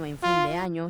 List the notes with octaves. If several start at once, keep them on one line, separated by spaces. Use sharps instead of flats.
F4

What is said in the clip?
o en fin de año